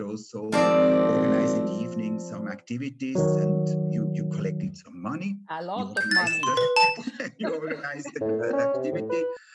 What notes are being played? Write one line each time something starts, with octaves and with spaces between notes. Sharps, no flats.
G#1 F3 C4 D5
D#3 F#3
G6
A6
E7
C6
B4
A5
A2
A#2
C#4
C3
A2
B4